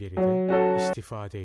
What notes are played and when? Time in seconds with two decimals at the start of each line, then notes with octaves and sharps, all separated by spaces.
0.17 F#3
0.49 C#4 F#4 A4